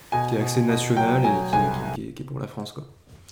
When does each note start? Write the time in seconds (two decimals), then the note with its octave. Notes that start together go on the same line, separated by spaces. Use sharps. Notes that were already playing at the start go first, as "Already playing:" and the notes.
0.12 B2 G#5
0.41 B2
0.69 B2
0.97 F#3 G5
1.24 F#3 G#5
1.53 C2 G#5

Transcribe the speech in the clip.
qui est axé national et qui, qui, qui est, qui est pour la France quoi?